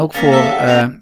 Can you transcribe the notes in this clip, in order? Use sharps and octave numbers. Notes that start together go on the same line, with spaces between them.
C#3 A#3 A6 B6
A4 E5 A5
G4 F#5 G5
C4 A#5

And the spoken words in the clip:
Ook voor uh,